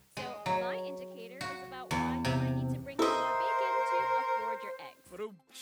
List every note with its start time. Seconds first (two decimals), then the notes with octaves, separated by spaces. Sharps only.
0.17 G#3
0.46 F#3
1.41 F#4
1.91 E2
2.25 C3
2.99 E4 A4 A#4 C5 D#5 E5